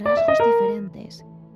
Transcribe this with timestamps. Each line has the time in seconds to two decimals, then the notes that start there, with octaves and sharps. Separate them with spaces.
0.06 D5
0.17 E5
0.28 D#5
0.40 A#4